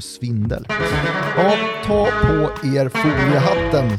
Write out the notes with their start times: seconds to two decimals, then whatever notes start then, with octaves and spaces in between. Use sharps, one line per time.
0.69 G#3
0.80 E3
0.92 D3
1.03 E3
1.14 F#3
1.26 G#3
1.37 F#3
1.48 A3
2.04 G#3
2.94 A3
3.06 G#3
3.17 F#3
3.29 E3
3.40 E3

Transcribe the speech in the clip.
svindel? Ja, ta på er foliehatten